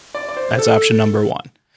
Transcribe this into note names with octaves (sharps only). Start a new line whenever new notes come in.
D5
D5
C5
A4